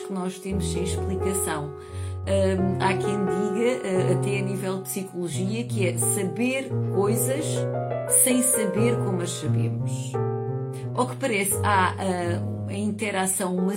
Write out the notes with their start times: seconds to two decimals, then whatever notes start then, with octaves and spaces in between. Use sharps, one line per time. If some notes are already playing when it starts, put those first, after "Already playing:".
Already playing: F#4 G#4
0.52 E2 F#4 G#4
0.74 G#4 A#4
0.86 F2
0.98 F#4 G#4
1.20 F#4 G#4
1.89 F#2
2.24 F#2
2.58 C3 F4
2.82 F#4
3.04 F#4 G#4
3.27 F#4 G#4
3.95 C3 F#4 G#4
5.33 B2
5.68 A#2
6.02 G4 A4
6.70 A#2 G#4 A#4
6.86 G#4
6.93 G4 A4
7.04 B2 B4
7.16 G#4 A#4
7.39 B2 B4 C#5
7.56 B4 C#5
7.74 D#5 F5
7.91 D5 E5
8.07 B4 C#5
8.30 C5 D5
8.53 A#4 C5
8.76 B2 G#4 A#4
9.46 A#2
9.80 C3
10.14 A#2 G4 A4
10.48 C3
10.83 B2
11.51 G2 G#4 A#4
12.21 G#2
13.58 G4 A4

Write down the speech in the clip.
que nós temos sem explicação. Um, há quem diga, uh, até a nível de psicologia, que é saber coisas sem saber como as sabemos. Ao que parece, há uh, a interação, uma